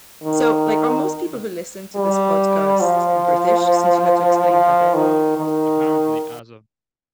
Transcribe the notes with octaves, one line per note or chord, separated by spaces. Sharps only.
D#3
G3
F3
F3
D#3
D#3